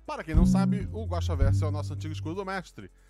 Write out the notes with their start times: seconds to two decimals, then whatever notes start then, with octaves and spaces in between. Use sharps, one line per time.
0.34 C3 F#3
0.80 F2
1.41 G2 D3